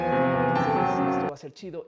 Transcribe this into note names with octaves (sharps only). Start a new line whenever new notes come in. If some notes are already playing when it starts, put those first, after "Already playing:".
Already playing: E2 F3 G#5
C3
E2
F#2 G5 A5
F#3
C#3